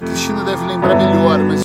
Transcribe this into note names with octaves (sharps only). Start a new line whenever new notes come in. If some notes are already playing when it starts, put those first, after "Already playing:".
Already playing: F2 C3 F3 A3
G2 D3 F#3 B3 E4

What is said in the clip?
Cristina deve lembrar melhor, mas